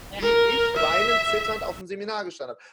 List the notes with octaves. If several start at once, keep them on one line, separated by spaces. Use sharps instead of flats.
A#4
E5